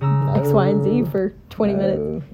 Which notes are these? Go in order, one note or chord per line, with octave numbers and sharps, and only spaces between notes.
C#3 A#5 E6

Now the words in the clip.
no. X, Y, and Z for 20 no, minutes.